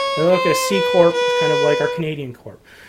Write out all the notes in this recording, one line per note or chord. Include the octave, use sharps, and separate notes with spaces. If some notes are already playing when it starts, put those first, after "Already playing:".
Already playing: C#5
C5
B4
B4